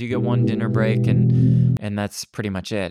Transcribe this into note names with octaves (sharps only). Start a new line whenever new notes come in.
B2 G#3 B3 E4 G4
B2 G#3 B3 E4 G4
B2 G#3 B3 E4 G4
E2 B2 G#3 C4
E2 B2 G#3 C4